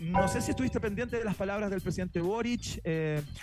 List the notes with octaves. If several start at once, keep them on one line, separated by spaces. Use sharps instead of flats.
D2 G2 C#5 G5 B5